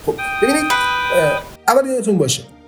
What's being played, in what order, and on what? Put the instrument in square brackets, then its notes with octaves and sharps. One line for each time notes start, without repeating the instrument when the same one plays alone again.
[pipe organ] G5 D#6
[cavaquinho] B4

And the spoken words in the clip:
خب ببینید اول یادتون باشه.